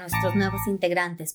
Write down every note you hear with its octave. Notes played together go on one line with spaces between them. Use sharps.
A1 A5 A#5 D6 A#6 C#7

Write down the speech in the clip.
nuestros nuevos integrantes